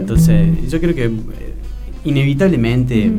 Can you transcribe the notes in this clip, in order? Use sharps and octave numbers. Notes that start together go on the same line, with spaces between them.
E3